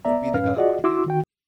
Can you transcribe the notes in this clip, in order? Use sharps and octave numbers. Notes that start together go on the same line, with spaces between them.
C2 B3 D5 E5 A#5
F#2 A2 C#4 B4 F5 F6
F4 F#4 G#4 D5 D#5 F#5
E4 F#4 C6 D6 E6
D#3 F#4 G5